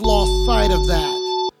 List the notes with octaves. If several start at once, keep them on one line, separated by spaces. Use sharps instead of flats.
G1 F#4 A5